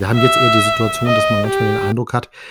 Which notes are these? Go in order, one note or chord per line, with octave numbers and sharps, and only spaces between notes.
E5
D#5
G4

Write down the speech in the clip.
Wir haben jetzt eher die Situation, dass man manchmal den Eindruck hat,